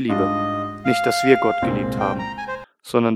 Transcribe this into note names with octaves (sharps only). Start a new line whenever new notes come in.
G#2 G3 D4 F4 D#5
F5
C2 A#2 G#3 C4
G5
A#5
G#5
C5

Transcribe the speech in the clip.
Liebe. Nicht, dass wir Gott geliebt haben, sondern